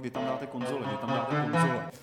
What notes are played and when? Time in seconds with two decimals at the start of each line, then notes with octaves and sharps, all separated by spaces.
0.15 A2
0.61 B2
0.84 C3
1.08 C3
1.30 D3
1.53 E3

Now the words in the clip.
kdy tam dáte konzole, kdy tam dáte konzole.